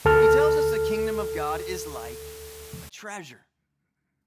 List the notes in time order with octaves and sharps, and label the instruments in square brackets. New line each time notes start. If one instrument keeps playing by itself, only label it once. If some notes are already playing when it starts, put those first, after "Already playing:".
[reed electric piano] D2 A4 F6